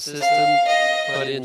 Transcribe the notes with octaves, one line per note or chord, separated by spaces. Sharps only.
F5
D#5